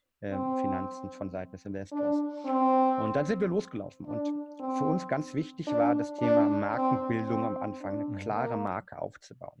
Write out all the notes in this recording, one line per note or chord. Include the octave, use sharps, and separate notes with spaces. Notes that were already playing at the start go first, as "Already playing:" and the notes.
C4
D4
C4
D4
C4
D4
D4
C4
C4
D4
A#3